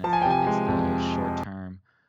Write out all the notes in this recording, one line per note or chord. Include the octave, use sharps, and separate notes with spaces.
F3 A5
G#5
C3 G5
G#5
G#3
F2